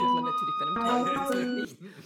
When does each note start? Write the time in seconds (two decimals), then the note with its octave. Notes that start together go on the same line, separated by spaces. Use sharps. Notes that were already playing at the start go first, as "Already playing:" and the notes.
Already playing: B3 B5
0.22 D#6
0.76 A#3
0.89 B3
1.02 C#4
1.16 C#4
1.29 B3 F#6